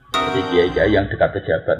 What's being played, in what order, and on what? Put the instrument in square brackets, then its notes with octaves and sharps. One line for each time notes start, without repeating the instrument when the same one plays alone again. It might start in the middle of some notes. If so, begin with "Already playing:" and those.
[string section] C4 D4 G6 [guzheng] F#4 A#4 E5 [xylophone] D#6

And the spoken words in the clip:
Seperti kiai-kiai yang dekat pejabat.